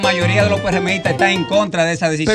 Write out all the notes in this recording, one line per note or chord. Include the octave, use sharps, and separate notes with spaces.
C5
A2
F#2
D5
G4
E5
C3
F4
A#4
D#4